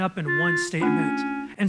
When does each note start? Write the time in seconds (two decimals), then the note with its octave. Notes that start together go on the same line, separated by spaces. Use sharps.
0.27 F4
0.80 A3 C#4 D4 F4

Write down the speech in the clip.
up in one statement. And